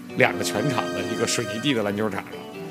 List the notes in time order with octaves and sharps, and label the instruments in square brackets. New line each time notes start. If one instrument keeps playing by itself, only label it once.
[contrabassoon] F2 [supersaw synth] D#5 G6